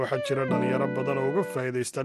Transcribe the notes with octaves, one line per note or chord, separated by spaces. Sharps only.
D5
C#5
C5
F#3 A3 D4 B4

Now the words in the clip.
waxaa jira dhalinyaro badan oo uga faa'iidaysta